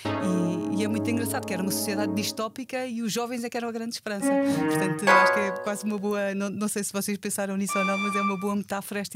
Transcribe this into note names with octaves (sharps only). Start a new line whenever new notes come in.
G#2 A3 C#4 D#4 G#4
C#4
D#3
B2 F4 B4 C#5
D6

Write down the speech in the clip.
E, e, é muito engraçado, que era uma sociedade distópica e os jovens é que eram a grande esperança. Portanto, acho que é quase uma boa. Não, não sei se vocês pensaram nisso ou não, mas é uma boa metáfora esta